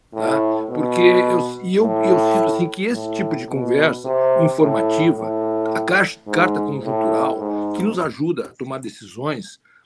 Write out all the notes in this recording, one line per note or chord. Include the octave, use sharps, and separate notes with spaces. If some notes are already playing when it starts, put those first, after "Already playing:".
A2
B2
A2
A2
B2
C3
A2
A2
G#2
A2
G#2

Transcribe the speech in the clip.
Tá? Porque eu, e eu, eu cito assim, que esse tipo de conversa informativa, a carta conjuntural, que nos ajuda a tomar decisões,